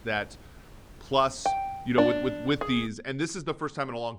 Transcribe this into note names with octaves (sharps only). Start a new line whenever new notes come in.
G5
D4
G#4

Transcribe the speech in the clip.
That plus, you know, with with with these, and this is the first time in a long